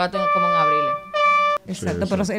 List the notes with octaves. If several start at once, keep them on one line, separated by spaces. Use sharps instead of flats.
D5
D5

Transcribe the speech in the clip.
gastó en- como en abril. eh. Exacto, Sí, pero, sí.